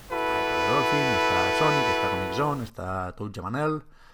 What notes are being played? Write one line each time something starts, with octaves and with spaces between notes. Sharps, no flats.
E4 F#4 A4 B4